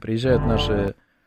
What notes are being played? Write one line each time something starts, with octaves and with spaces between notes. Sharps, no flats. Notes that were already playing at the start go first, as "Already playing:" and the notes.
F1 D3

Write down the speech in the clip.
приезжают наши